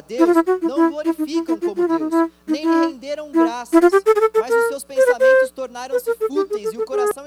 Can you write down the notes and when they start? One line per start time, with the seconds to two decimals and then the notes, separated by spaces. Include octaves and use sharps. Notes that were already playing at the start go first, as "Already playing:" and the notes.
0.19 E4
0.26 F4
0.35 E4
0.47 F#4
0.62 E4
0.76 E4
1.05 E4
1.18 D#4
1.33 E4
1.48 E4
1.62 F4
1.77 F4
1.88 E4
1.99 D#4
2.11 E4
2.48 D#4
2.63 E4
3.34 E4
3.73 E4
3.82 F4
3.92 G4
4.06 A4
4.16 G#4
4.20 A4
4.35 A4
4.49 A#4
4.97 C5
5.06 B4
5.20 C5
5.92 B4
6.07 A#4
6.21 A4
6.35 G4
6.50 G#4
6.64 A4
6.78 A4
6.92 G#4